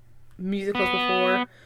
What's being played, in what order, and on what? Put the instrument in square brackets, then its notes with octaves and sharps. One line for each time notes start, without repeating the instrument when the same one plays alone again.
[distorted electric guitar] B3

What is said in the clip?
musicals before.